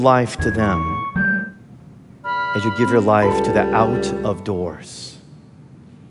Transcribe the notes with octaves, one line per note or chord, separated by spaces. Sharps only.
E2 D#3 G#6
C#6
F#3 G3 A3 G6
E2 D5 B5 F6
C4
C#2 G3 A4 B4 B5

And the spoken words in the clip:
life to them as you give your life to the out of doors.